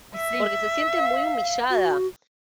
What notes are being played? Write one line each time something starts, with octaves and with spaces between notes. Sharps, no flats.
E5
F5
F#4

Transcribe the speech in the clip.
Sí, Porque se siente muy humillada.